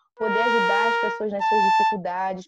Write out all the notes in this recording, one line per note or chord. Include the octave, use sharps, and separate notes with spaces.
A#4
A5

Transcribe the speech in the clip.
poder ajudar as pessoas nas suas dificuldades.